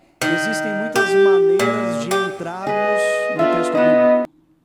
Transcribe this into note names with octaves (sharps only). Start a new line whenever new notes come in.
D#3
G4
A#2
G4
G#4 B4 D#5
B3 D4 F4 A4 E5
B3 E4 F#4 D#5